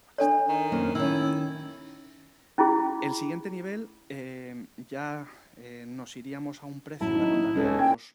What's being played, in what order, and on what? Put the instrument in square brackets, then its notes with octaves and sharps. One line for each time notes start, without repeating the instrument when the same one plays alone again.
[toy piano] D4 A4 C#5
[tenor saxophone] D#3
[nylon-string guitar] F#2 A#3 C4
[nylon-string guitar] D#3 C#4 [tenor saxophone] E4
[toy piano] C#4 E4 F4 G#4
[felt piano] A1 F#3 A5 [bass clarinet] E4
[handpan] D#4
[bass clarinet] C#2 [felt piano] G#3 [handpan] C#4 A4
[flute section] G5 [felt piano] G#6